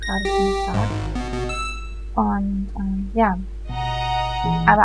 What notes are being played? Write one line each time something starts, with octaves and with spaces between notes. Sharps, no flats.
A#6
G4
G#2
G#1
B2
B2
E6
B2 D#5 F#5 A#5
A#2 E3 G#4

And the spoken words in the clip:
gerade schon gefragt. Und ähm, ja, aber